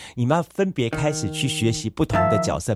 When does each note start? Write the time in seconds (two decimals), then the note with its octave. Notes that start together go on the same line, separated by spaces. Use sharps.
0.93 D#3
2.13 D#3 F3 E5 A5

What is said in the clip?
你们要分别开始去学习不同的角色。